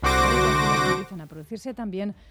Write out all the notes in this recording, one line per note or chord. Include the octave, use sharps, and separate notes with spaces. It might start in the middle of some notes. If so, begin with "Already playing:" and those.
C2 D3 F#4 C5 D6 A#6